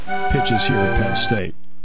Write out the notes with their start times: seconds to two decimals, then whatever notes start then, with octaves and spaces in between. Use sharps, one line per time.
0.08 G3 F#5
0.31 G3
0.54 G3 G5
0.77 A#2
1.00 G2 G5